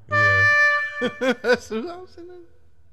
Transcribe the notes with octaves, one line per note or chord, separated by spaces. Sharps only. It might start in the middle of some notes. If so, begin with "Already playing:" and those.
D5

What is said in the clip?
yeah, That's what I'm saying.